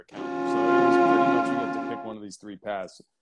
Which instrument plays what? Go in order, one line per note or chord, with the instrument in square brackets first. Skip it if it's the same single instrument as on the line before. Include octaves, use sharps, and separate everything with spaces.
[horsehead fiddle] C#4 F4